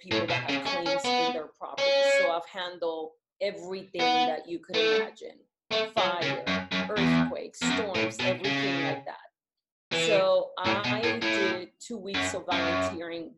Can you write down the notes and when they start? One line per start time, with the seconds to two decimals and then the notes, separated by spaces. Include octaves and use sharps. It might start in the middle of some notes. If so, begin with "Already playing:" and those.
0.11 A2
0.30 B2
0.49 C#3
0.67 C#4
0.86 C#4
1.04 B3
1.78 C#4
4.00 B3
4.74 A3
5.72 A3
5.98 F#3
6.22 C#3
6.47 F#2
6.72 F#2
6.97 E2
7.62 E2
7.70 F#2
7.95 A2
8.20 B2
8.45 C#3
9.92 E3
10.66 A2
10.84 B2
11.03 A2
11.22 A2
12.14 F#2
12.52 F#2